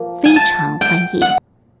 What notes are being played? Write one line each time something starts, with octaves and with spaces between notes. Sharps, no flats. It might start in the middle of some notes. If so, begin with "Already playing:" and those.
Already playing: F3 A#3
G#5
A5
G5
F#5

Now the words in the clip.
：“非常欢迎。”